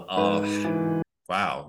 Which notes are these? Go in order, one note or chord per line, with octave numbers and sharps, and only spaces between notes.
G#2 B4
E3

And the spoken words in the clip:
uh, wow,